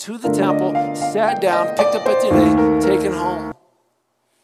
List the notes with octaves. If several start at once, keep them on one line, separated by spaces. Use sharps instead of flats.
D3 A3 D4 F4 A#4
D5
D#5
F5
F5
G5
D#5
D5
C5
D#2 D#3 A3
A#4
A#4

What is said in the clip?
to the temple, sat down, picked up at the end of the day, taken home.